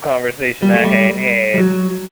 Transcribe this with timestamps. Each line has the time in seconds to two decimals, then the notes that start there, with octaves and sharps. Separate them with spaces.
0.62 G3
0.74 A3
0.84 G3
1.54 G3
1.58 F#3